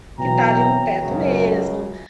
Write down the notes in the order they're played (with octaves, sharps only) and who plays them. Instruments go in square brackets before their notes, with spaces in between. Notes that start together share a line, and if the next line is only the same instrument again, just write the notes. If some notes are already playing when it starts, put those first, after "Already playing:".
[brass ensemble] B2 E3 F#3 G5 A#5
C#2 F#2 C#3